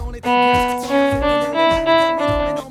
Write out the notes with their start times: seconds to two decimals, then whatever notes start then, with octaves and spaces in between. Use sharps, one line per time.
0.24 B3
0.89 C#4
1.22 D4
1.54 E4
1.87 E4
2.19 D4